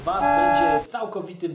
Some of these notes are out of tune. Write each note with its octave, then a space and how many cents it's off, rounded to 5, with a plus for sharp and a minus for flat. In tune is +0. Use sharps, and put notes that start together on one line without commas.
D4 -20 F5 -40 G#5 +0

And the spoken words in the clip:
Was będzie całkowitym